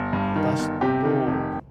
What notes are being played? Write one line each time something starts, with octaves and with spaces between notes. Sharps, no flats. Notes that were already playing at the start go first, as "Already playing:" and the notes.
Already playing: G1
G2
D#3
G1
C3 G4
D#3
F1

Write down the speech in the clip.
私と